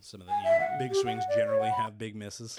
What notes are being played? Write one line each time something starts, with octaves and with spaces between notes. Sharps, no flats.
G#5
E5
F#5
G4
F#5
D5
C#5
F#5
B5